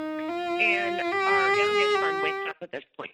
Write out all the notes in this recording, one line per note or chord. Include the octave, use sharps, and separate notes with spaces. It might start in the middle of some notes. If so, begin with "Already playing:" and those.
Already playing: D#4
F4
G4
G#4
G4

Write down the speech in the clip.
And our youngest son wakes up at this point.